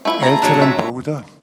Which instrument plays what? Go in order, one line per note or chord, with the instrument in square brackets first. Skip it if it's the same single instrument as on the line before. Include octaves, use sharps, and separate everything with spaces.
[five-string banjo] A3 E4 [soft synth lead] F4
[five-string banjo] G#4 [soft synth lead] A5 [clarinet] A#5
[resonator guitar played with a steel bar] A#2 F#3 C#5 [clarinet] D4
[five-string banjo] E5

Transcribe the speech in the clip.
älteren Bruder